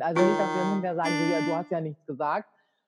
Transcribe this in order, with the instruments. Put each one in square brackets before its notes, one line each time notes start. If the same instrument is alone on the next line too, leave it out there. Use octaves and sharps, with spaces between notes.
[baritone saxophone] D#3 [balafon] F4 C#5
[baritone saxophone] D4